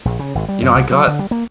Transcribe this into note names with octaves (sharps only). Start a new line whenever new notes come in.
A#1
C#3
G#1
G3
F#2
C2
F#3
D3
G3
A#3